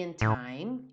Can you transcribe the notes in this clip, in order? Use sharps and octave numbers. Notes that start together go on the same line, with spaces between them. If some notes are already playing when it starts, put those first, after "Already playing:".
A2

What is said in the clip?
in time.